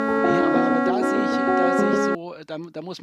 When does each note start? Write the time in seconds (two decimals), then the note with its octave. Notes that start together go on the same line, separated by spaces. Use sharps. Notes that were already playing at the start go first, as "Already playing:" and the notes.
Already playing: A3 C#4
0.08 A4
0.24 F4
0.40 D#4
0.54 B3
0.70 B3
0.86 F#4
1.01 C#4 D#4
1.16 B3
1.32 B3
1.47 F#4
1.63 C4
1.78 G#3
1.93 G#3